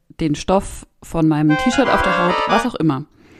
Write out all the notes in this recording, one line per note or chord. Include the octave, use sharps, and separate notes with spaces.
C5 G5
F5 G#5 F#6
E4 G4 B4 C6
D4 C5 C#5 F5
A4 D5 D#5 A#5 B5
A#3 D#5 G#5 D6 D#6 F#6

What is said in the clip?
den Stoff von meinem T-Shirt auf der Haut, was auch immer.